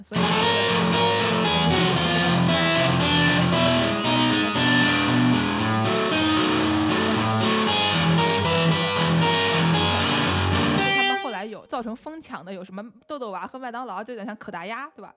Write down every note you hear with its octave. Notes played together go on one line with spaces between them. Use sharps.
F3 A3
G#4
A4
G#2 A#4
F3 A3
G#2 A#4
F3 A3
E2 G#4
C3 F3 F#4
E2 F4
C3 F3
E2 E4
C3 F3
E2 D4
C3 F3
B2 E4
G#3
B2 D#4
G#3
B2 D4
G#3
B2
G#3
A2
F#3 A3
A2 D#4
F#3 A3
A2
F#3 A3
A2
F#3 A3
G2 G#4
E3 G#3
G2 A#4
E3 G#3 B4
G2 B4
E3 G#3
G2 A#4
E3 G#3
F#2 G#4
D3 G3 A#3
F#2
D3 G3 A#3
G4